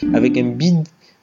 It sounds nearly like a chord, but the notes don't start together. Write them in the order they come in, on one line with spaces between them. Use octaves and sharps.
D4 A#3 F3 B3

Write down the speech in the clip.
avec Embiid,